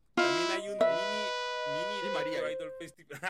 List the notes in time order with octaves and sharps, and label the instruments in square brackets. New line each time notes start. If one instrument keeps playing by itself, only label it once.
[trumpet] E4 [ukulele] F4 [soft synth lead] D#5
[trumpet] B4 [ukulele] E5
[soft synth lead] C5